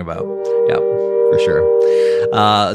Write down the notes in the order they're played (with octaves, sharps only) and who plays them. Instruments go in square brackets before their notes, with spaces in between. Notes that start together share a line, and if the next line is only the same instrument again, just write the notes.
[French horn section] G3 A#4